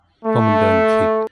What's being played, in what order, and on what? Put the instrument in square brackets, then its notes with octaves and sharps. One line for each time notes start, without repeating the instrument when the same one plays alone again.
[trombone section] A3